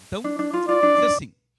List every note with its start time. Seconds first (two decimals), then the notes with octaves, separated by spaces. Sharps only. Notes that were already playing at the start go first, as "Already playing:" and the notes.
0.24 D4
0.39 D4
0.53 F4
0.68 F4 D5
0.83 D4
0.98 D4